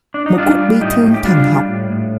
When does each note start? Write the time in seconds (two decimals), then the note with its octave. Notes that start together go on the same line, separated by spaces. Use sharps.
0.14 D4
0.26 D#4
0.38 G3 D4 F4
0.59 G3
0.81 A2 D#4 G4
1.03 A2
1.14 G4
1.24 G3 D4 F4
1.47 G3
1.68 A2
1.90 A2